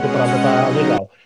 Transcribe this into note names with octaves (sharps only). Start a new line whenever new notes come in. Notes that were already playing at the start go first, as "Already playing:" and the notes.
Already playing: B2 G#3 C#4 F#5
D#5
C#3 F#3 D#4 D#5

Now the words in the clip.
temporada tá legal.